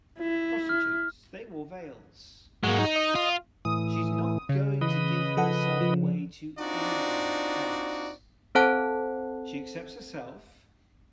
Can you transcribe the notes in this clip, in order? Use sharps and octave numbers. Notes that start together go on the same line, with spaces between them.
E4
F6
G#2 F#3 G#3 A#3
D#4
D#5
F4
A2 E3 D#6
C#3
E3 B4 D#5
F3 A4 F#5
F3
C4 D4 D#4 F4 F#4 D5
C4 A4 C5 F#5 A5 F#6